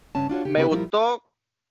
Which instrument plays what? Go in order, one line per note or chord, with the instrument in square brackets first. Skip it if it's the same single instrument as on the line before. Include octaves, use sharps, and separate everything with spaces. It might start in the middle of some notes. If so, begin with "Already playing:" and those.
[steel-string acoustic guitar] G2 C#3 C#4 A5
D4 F4 F#4 C#5
C#3 G4
C#3 B3 D4 F#4 G4 B4
A#2 F3 G3 E4 F4 A#4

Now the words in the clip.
me gustó,